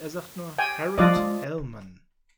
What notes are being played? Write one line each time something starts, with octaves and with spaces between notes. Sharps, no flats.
G5 G#5
F3 G3 F4 D5 D#5
G#3